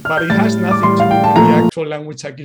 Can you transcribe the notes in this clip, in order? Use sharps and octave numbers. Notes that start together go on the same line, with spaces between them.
F6
G6
A2 G3 A6
D6
A2 G3 C6
F5
G5
A5
A#2 F3 A3 A#5